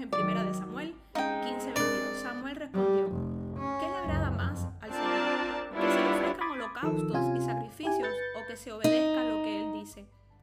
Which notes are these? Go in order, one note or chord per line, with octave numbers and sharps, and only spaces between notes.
D#3 F#3 D5
G#3 C4 C#4 D#4 F5 G5
D4 A#4 D5
G3
F1
C#4
F#1 C#2
F2
C4 D4 F4 A#4 D5 A5
G3 B3 D4 E4 F4 C#5
B5 C6 D6 D#6 G#6 A6
D#3 F3 A4 E6
C3 C#4 F4 G#5
E4 G4 G#5
B4 G6 A6 C#7
D#4